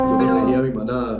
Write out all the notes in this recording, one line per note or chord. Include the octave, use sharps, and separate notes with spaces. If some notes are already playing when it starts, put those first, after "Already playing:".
Already playing: C4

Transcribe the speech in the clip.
yo Pero- protegía a mi manada.